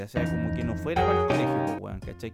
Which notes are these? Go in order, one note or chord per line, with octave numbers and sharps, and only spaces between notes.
F2 E3 C#4 D#4
F2 F3 F#3 G#4 A#4 F#5 G5
D#2 C3 G3 C#4 D#4 G4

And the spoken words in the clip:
O sea, como que no fuera para el colegio, pues, weón, ¿cachai?